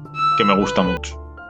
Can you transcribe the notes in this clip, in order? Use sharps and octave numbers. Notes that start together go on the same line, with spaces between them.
E6
B4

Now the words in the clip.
que me gusta mucho